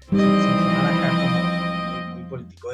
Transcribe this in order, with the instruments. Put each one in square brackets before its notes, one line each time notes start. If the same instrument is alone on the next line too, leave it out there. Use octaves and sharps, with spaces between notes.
[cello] E3 [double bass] F3 [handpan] G3 D#4 [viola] C4 D#5